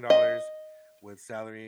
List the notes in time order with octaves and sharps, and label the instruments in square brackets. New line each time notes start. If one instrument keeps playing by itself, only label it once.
[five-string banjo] D#5